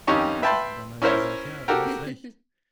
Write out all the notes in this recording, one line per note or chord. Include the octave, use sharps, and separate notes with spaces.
F2 D#3 C#4 G4 D#5 C#6
B4 E5 G5 A5 B5 C6
C#4 E4 A#4 C5 C#5
F#4 G4 A4 A#4 G5